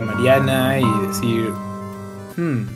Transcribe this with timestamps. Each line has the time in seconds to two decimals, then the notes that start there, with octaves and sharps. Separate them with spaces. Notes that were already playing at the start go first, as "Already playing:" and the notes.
Already playing: G2 C#6 F6
0.13 G2
0.37 G#2
0.60 G#2
0.83 G3 C6 E6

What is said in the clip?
Mariana y decir, "Hmm,